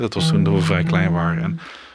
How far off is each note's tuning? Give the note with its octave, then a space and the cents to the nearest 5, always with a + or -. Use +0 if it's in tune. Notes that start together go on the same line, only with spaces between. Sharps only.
E3 -40
E3 +0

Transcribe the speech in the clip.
Dat was toen we vrij klein waren. En